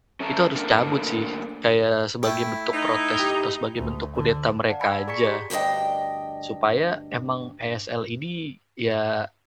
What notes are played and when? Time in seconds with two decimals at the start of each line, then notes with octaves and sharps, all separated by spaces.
0.20 C#4 A4 E5 A5 A#5
0.56 A3 A#3 D4 A4 A#4
2.23 A3 E4 G5
2.74 D#4
3.15 G4 G7
3.77 D2
4.15 D3
4.68 D5 F5 F#5 A5
4.80 G#5 B5 E6 G#6
5.07 G#4 D5 A#5 C#6 B6 C#7
5.23 G4 A#5 C6
5.50 D2 G2 D4 D#5 G5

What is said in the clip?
itu harus cabut sih. Kayak sebagai bentuk protes atau sebagai bentuk kudeta mereka aja. Supaya emang ESL ini ya